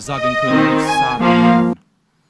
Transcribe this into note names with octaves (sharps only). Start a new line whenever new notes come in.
D#5
D#3 C4
G#5
F3 A#3 F5